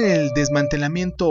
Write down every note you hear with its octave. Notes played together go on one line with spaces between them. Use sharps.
D5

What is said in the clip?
el desmantelamiento